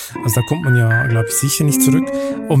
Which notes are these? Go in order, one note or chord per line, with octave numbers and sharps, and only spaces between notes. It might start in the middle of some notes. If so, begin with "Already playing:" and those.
E4
A#5
F#6
G6
A#4
G4
C4
C#4
A3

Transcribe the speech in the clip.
Also da kommt man ja, glaube ich, sicher nicht zurück. Und